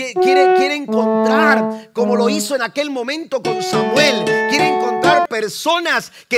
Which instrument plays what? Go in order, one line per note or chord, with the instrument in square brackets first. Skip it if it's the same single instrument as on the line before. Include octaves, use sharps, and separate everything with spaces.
[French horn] F#4
A3
G#3
[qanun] F#4
A3
D#5
A4
F#4
F4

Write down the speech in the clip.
quiere, quiere encontrar, como lo hizo en aquel momento con Samuel, quiere encontrar personas que